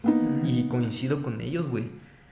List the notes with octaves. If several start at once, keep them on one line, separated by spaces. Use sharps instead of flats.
A#3 B3 D#4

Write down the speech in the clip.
Ujú. Y coincido con ellos, güey.